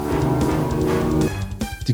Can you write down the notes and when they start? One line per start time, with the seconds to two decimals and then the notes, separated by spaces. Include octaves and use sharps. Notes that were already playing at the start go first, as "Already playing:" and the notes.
Already playing: D2
0.09 C3 D#3
0.26 D2
0.41 C3 D#3
0.57 D#2
0.73 D#3 F#3
0.89 D#2
1.05 D#3 F#3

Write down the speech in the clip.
Die